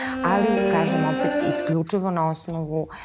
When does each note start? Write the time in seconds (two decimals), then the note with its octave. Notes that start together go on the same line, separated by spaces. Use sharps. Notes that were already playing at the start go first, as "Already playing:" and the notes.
Already playing: C4
0.26 A#3
0.56 G3
0.88 C4
1.20 D4
1.30 D4
1.40 F4
1.51 D4